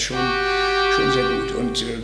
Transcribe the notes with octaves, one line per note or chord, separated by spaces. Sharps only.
F#4 G4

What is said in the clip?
schon, schon sehr gut. Und äh,